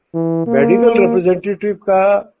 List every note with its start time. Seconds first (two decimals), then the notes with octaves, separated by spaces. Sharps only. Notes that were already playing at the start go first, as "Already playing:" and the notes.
0.15 E3
0.47 A#3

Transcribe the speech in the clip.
मेडिकल रिप्रेजेंटेटिव का